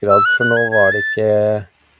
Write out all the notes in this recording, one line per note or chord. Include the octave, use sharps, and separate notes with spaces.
E6
F#6
F#6
G#6
G#6
A6